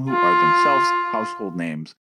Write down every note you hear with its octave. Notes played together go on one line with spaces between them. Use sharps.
F4